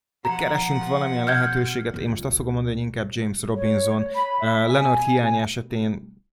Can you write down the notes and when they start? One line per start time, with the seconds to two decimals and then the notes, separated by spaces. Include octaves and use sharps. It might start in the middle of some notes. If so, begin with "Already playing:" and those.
0.25 F3 F#5 A#5
1.27 F6 G6 G#6
1.94 C#2
3.55 C#5
4.14 B5
4.41 E5
4.70 G#5